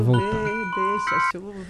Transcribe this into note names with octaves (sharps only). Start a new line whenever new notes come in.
B5 F#6 G7
F#6 D7
C6
C6 E6 F6 G6 B6 C#7